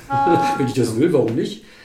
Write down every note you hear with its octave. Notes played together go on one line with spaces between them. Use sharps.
C#4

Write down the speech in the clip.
wenn ich das will, warum nicht?